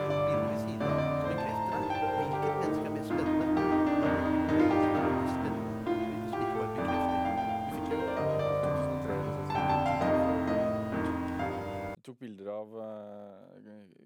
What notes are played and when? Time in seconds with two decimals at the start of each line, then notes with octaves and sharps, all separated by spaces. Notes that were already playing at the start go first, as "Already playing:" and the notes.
Already playing: G2 D3 D5
0.10 D5
0.33 A2
0.80 F2 D3 D5
0.89 D#5
0.98 D5
1.25 A2 C5
1.38 A5
1.49 A#5
1.72 G2 D#3 A5
1.83 A5
1.90 G5
1.95 A5
2.02 A#4
2.07 C5
2.17 G2 D3 A#4
2.33 G4
2.42 A4
2.49 G4
2.63 A2 D#4
3.10 F2 D#3 F4
3.26 D#4
3.41 D#4
3.56 F2 D#3 G4
3.72 D#4
3.87 D4
4.03 F2 D#3 D#4
4.25 D#4
4.49 G2 D#3 D#4
4.59 F4
4.71 G4
4.83 D#4
4.95 F2 C3 D#3
5.40 A2
5.86 A2 F4
6.32 A2 G4
6.55 A4
6.78 F2 D#3 D5
6.88 G5
6.94 A5
7.09 G5
7.25 A2 F5
7.38 G5
7.49 F5
7.71 F2 D#3
7.91 A#4
8.00 C5
8.08 D5
8.17 G2 D3 D#5
8.39 D5
8.63 F2 D3
9.08 G2 D3
9.50 A5
9.55 F2 D3 G5
9.70 A5
9.86 F5
10.00 F2 C3 D#3 D#5
10.47 A2 D#5
10.92 F2 D#3
11.38 G2 D#3 F5